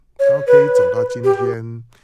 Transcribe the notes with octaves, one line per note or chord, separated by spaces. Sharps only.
C#5
B4
B4
G4